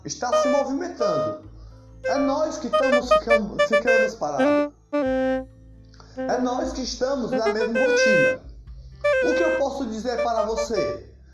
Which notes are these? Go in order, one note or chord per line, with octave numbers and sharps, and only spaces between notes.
D#5
D5
D#5
C5
D5
D#5
C5
D5
D#5
D5
D5
D5
C5
C4
D4
D4
C4
C4
B3
C4
C4
G#4
B4
C5
B4
C5
D5
C5
B4
C5
D5
D#5
D5
D5